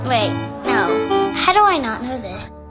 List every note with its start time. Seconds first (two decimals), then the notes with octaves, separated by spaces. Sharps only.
0.21 C#4 E4
0.66 C#4 E4 G4
0.88 A4
1.10 G4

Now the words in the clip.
Wait, no. How do I not know this?